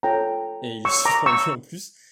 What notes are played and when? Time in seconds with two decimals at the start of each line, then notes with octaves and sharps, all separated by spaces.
0.03 F4 A4 C#5 G5 A#5
0.85 C#6 E6
1.05 A#5 D6
1.26 C#6 E6